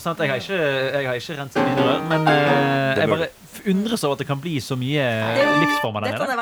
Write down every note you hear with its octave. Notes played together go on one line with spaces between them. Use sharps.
A#1 D3 C4 C#4 G4
C#3 F3 G3 B3 C#4
D#3
A#4 D#5
C3 G#4 F5 F#5
E3 B3 C#4 G#4 A#4
D4 D5 A5 D6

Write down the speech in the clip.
Sant? Jeg, har ikke, jeg har ikke renset mine rør. Men uh, jeg bare undres over at det kan bli så mye Det er jo- livsformer der Dette er